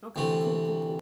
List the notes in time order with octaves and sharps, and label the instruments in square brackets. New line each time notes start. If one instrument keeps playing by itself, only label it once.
[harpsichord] D2 C3 E3 A3